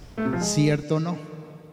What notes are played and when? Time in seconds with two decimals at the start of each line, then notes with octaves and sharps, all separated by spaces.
0.18 A3
0.25 C3
0.33 F3
0.40 G#3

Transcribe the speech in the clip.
¿Cierto o no?